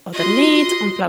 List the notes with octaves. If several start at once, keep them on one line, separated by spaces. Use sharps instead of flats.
F4 F#4 D#5 C6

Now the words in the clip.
oder nicht und bla